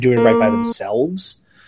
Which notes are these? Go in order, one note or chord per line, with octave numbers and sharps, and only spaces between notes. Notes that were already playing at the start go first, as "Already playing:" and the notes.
A#3